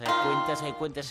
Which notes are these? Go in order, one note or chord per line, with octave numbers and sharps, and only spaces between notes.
D#3 F4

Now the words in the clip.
eh, cuentas, hay cuentas